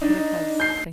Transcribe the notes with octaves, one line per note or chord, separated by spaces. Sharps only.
D4 D#4
G6 C7